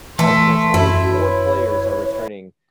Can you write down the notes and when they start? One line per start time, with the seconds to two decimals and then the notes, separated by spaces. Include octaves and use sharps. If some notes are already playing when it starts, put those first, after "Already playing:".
0.19 E3 A3 C6
0.74 F#2 E4 F#4
1.11 B4 C#5